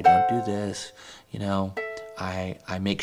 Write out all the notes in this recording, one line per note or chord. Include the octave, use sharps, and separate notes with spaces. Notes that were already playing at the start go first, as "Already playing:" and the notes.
A4 C5 F#5
A4 E5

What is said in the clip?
don't do this you know i i make